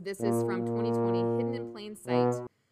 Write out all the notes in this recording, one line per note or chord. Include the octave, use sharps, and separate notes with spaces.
A#2
A#2
B2